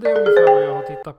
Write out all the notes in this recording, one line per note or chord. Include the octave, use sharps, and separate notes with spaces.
D5
A4
G#4
C5
G5